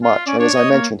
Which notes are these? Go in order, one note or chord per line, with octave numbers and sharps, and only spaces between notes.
F4
C#4 D5
D4 C#5
D#5
A#3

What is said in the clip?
much. And as I mentioned,